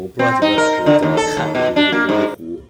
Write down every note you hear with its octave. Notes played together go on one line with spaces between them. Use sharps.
C4
D#4
A#4
D3
D#2
A4
D#2
B2
D4
A#3
G#2